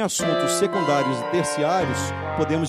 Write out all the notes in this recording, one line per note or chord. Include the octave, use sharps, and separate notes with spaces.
F3 G#4 C5 D5 E5
D3 C5 F5 B5
A#4 C5 B5
F#2 C#3
D#3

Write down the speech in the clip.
assuntos secundários e terciários podemos